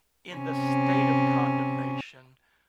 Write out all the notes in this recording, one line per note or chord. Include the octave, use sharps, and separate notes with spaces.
C3 C#4